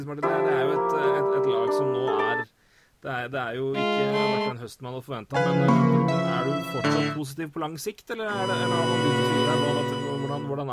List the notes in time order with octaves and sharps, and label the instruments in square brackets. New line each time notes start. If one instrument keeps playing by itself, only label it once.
[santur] F3 E4 G4 E5
A#3
G3
D4
G#4 A4
A5 D6
[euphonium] G#3 [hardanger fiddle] F4
[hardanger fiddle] A3 C6
[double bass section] C#3 E3 F3 [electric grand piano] B4 F5 G#5
[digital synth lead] A#3 [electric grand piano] B5 C#6
[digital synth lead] E5
[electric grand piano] A2 D3
[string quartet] A#2 C#3 F#4 B4 B5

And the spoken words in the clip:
sist, Martin, det er jo et, et, et lag som nå er det er, det er jo ikke vært den høsten man hadde forventa, men eh, er du fortsatt positiv på lang sikt, eller, er det, eller har man begynt å tvile der? Hva, hva, hvordan, hvordan